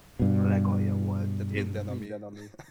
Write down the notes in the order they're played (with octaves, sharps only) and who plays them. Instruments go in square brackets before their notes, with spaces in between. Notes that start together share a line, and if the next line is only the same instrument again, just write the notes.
[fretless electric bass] G2 B2